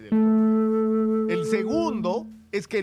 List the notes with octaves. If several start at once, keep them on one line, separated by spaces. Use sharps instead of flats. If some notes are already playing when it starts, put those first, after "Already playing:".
A3 A4